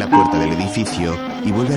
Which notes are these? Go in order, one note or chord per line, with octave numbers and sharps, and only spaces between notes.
D4 A#5 C6